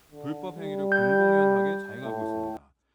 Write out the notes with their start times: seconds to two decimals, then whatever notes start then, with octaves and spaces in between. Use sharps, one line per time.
0.12 D3
0.57 G3
0.92 G6
2.03 A2